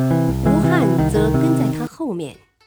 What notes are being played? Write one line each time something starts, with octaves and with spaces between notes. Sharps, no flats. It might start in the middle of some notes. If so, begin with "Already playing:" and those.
Already playing: C3
E3
C2
E3 G#3
C3 E3
E3
C2 D#3
D#3
C3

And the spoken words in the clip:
吴汉则跟在他后面。